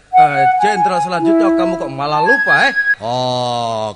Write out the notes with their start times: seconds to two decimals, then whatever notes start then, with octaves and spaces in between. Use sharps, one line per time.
0.13 F#5
0.59 G#5
1.19 E4
2.08 A5
2.26 G#6